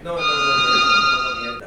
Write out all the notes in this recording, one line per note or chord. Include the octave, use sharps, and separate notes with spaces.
D#6 F6